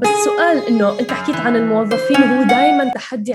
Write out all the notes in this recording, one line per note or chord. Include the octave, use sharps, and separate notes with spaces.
G#4
F#2
E3
C5
C#4
F#5